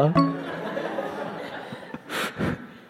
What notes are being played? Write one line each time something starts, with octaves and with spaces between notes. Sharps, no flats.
E3 C#4 C#6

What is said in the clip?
her.